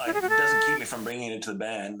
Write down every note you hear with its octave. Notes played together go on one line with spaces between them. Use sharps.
E4
G#4
F#4
A4